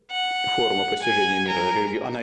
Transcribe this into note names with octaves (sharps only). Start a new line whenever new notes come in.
F#5
G#5
A#4